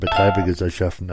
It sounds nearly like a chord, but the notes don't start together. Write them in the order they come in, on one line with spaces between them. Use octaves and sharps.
E5 A5 F5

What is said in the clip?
Betreibergesellschaften,